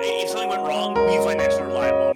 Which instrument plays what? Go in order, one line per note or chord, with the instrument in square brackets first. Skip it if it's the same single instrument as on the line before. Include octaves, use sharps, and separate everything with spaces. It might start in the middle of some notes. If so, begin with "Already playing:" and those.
Already playing: [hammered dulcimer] C#3 [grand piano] A#4
[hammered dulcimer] F#4
F#4
G#3
G#3
[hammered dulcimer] F#2 [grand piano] A#4
[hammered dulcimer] F#2
[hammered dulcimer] F#2 [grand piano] C#5
[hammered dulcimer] F#2
[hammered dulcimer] C#3 [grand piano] D#5